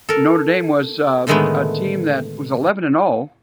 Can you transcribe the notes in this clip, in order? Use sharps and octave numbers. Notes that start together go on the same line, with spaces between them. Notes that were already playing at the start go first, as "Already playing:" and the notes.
A4 A#4
A2 D3 D#3 G#3 A3 B3